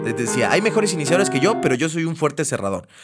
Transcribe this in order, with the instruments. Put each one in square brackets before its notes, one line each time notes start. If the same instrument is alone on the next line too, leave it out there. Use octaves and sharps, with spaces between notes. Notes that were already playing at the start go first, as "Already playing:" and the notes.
Already playing: [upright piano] D#3 G#3 G4
G#3 A4
D#3
C3 F#4
C3 F4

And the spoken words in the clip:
Decía, hay mejores iniciadores que yo, pero yo soy un fuerte cerrador.